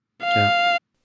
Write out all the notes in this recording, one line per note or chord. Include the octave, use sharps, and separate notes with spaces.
F5